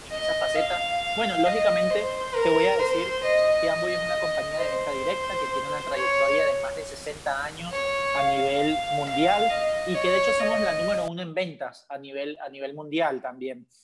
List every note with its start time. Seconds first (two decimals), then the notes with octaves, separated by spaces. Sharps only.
0.11 D#5
0.56 F5
1.45 D#5
1.90 C5
2.35 A#4
2.79 C5
3.24 D#5
4.58 C5
5.93 C#5
7.72 C#5
8.16 F5
9.05 F5
9.50 D#5
9.94 C#5
10.40 D#5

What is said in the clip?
en esa faceta. Bueno, lógicamente te voy a decir que Amway es una compañía de venta directa que tiene una trayectoria de más de 60 años a nivel mundial y que de hecho somos la número uno en ventas a nivel, a nivel mundial también.